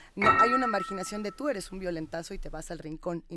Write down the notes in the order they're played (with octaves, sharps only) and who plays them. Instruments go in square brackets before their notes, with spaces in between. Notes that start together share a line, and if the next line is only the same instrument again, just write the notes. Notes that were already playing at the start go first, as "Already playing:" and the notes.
[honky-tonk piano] E6 A#6 C#7